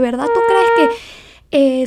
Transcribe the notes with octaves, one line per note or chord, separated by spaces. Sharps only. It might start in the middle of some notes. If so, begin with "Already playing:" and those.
A#4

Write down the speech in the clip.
verdad tú crees que eh,